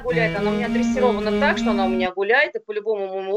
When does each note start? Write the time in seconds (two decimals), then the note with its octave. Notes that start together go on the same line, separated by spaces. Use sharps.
0.10 E3
0.40 G#3
0.68 A#3
0.98 G#3
1.27 G#3
1.57 A#3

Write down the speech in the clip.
гуляет, она у меня дрессирована так, что она у меня гуляет, и по любому моему